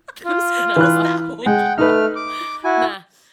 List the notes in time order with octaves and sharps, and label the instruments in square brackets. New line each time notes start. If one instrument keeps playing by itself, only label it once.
[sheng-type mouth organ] F4
[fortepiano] E3 F#6
[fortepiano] G#3 [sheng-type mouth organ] F#5 G5
[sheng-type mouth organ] A3 F6 [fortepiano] D#4 B4
[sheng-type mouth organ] D6
E4 F#4 G#5